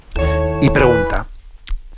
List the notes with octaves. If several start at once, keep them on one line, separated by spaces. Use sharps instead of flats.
D#2 A2 C#5 E7
E3 B4